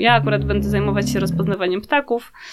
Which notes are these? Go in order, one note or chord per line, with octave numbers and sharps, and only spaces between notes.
C#3
C#4
D2
G#3
C#3
C#4
B3
E3
E3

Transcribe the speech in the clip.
Ja akurat będę zajmować się rozpoznawaniem ptaków